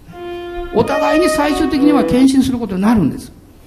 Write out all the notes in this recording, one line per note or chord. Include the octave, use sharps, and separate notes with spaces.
F4
D#5
F#4
E3